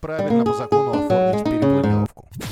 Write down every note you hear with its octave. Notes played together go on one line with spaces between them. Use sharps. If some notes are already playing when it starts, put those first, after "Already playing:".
G3
A#3
G#4
G#4
D4
F#3
G#3
D#4
C#3
G#2